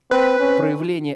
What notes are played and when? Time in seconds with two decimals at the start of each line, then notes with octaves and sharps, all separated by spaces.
0.11 C4 B4
0.40 C#4